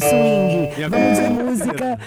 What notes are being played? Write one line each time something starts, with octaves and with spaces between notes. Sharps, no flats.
D3
G#2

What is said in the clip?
swing. Minha Vamos de música.